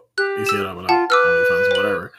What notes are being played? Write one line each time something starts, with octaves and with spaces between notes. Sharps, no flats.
G4 F#6
E6 E7
F4 F#5 A5
B4 D6 E6 F6
C5 F#7